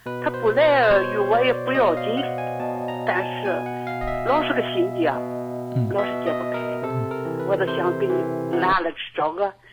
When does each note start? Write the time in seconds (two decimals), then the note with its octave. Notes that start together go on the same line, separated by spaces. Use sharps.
0.06 B2 B4
0.34 C5
0.62 C5
0.83 C5
0.91 B2 C#5
1.33 D5
1.75 B2 D#5
1.97 F5
2.17 F#5
2.38 G#5
2.60 B2 A5
2.88 A#5
3.10 G#5
3.16 A5
3.45 B2 G#5
3.66 F#5
3.87 F5
4.01 D#5
4.07 E5
4.29 B2 E5
5.14 B2
5.98 B2 E5
6.27 D#5
6.54 A#4
6.82 C3 A4
7.11 A#4
7.25 E3
7.40 B4
7.67 C3 C5
8.10 E3
8.52 C3 F#5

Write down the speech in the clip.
他不来与我也不要紧，但是老是个心结，老是解不开。我都想给你拿了找个。